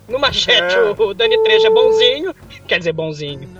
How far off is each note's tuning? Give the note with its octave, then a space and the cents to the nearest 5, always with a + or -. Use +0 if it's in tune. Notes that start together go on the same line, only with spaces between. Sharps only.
A4 +5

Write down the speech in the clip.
No Machete É. o, o Dani Trejo é bonzinho, quer dizer bonzinho.